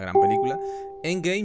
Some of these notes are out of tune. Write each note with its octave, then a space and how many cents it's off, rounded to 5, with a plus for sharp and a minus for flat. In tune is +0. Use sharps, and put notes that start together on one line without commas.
G4 +0 G5 +10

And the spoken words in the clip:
gran película. Endgame